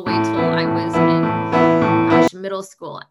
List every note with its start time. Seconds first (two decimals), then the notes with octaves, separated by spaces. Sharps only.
0.06 A2
0.36 E3 B3 E4
0.65 A2
0.93 E3 B3 E4
1.23 A2
1.52 E3 B3 E4
1.81 A2
2.10 B3 E4